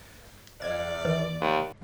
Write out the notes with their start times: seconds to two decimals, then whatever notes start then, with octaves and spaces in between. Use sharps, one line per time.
0.62 D5 G#6
1.05 D#3 E3
1.41 D#2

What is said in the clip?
Ah,